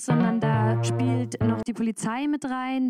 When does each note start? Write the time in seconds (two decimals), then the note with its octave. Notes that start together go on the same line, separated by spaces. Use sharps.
0.10 D#3
0.20 F#3
0.43 D3
0.54 A#2
1.41 A2